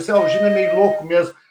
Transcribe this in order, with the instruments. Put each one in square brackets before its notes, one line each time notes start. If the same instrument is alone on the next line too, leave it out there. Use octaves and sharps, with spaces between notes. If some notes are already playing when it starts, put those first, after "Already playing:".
[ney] D#5